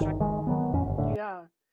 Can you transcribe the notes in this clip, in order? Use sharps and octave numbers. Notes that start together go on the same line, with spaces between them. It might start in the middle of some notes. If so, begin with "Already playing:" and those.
G1 D#3
D#3 G#3
D#3 F#3 B3
A1 F2 C#4
G1
A2 D3